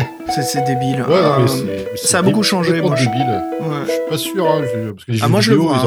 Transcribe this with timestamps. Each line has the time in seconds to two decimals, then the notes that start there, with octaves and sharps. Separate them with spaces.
0.01 E4 A5
0.20 E4
0.29 F#5
0.38 B4
0.56 B4 F#5
0.76 B4
0.93 B4
1.11 B4 E5
1.22 D5
1.31 E4 E5
1.49 B4
1.68 B4 D5
1.86 B4
2.04 B4
2.22 E4 D5
2.40 B4
2.60 B4
2.77 B4 D5
2.91 E4 E5
3.06 F#5
3.15 E4
3.20 F#5
3.33 E4
3.52 B4
3.70 E4
3.88 B4 E5
4.07 E4
4.25 E4
4.44 B4 D5
4.62 B4